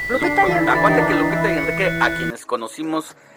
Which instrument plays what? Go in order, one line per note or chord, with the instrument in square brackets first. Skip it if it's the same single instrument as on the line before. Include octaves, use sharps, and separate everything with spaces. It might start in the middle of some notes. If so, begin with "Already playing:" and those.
Already playing: [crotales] B6
[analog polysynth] D3 D4 [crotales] C7
[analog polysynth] E3 E4 [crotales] A6
[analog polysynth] E3 E4 [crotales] A6
[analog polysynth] D#3 D#4
D4
[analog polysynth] D#3 D#4 [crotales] A6
[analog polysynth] D#3 D#4
[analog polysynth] E3 E4 [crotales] F#6
[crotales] C#7
F#6
F#6